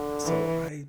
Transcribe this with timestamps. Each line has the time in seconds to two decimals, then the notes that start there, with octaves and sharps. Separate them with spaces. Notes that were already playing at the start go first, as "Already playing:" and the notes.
Already playing: D3
0.24 E3